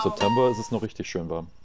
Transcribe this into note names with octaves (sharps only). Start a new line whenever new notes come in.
A#5